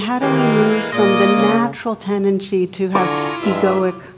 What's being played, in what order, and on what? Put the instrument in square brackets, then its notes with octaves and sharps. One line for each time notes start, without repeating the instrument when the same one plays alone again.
[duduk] D#3 [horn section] E3 G#3 A#3 [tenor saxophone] G4
[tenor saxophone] A#2 [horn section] G#3 D5 D#5 [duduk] A#3
[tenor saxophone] C#3
[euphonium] D3 [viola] E4 F4 [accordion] G#5 A#5 C#6 [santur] D6
[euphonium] G2 [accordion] G#3 E5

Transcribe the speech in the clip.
how do we move from the natural tendency to have egoic